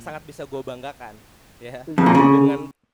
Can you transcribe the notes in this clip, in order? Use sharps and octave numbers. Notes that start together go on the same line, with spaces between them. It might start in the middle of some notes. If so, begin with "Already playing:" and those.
F2
A#2
C#3